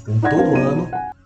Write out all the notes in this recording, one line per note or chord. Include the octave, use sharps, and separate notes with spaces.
D#4 D5 F#5 G#6 A#6
C4 D4 A#4 B4 F5
B1 B2 D5 D#7
F#5 G#5